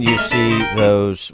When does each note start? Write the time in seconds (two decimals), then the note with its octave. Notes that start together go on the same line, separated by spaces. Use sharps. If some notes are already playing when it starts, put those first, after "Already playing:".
0.06 E3 B3 C#5 A#5
0.17 G#3 A3 D#5 E5 F6
0.31 D4 A4 B4 E5 A5
0.48 C#3 E4 C5 D#5
0.60 A#4 G5
0.78 F3 C#4 D4 A#4 C#6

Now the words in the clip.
you see those,